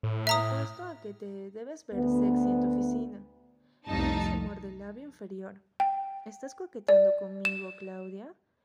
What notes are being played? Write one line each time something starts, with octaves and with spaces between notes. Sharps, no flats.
A2
E5 A#5 D#6
D2 B3
C2 F2 A2 G3 D#4 A5
G5
D5
E7